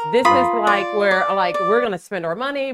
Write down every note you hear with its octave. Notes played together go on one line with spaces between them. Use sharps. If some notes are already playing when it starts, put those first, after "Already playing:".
Already playing: A#4
F4 B5 D#6
D5
D5
D5